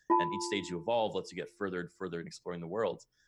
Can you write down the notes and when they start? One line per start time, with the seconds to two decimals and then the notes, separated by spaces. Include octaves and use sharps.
0.10 F4 A5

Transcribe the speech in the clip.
And each stage you evolve lets you get further and further in exploring the world.